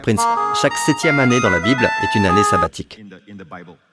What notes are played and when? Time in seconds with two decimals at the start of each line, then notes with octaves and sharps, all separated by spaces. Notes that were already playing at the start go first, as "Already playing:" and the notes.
0.17 A#3
0.37 G#4
0.71 A#5
1.03 F5
1.30 D#6
1.45 B4
1.63 E5
1.78 A5
2.00 A5
2.29 G#4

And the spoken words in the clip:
Prince? Chaque septième année dans la Bible est une année sabbatique.